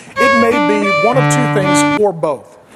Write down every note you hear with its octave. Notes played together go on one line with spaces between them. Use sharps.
C#5
D4
D5
D3
D4